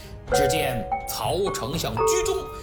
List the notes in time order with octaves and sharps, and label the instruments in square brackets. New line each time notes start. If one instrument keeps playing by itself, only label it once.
[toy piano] B4 C#5 F#5
G5
G4
G4 A4 A#5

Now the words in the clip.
只见曹丞相居中，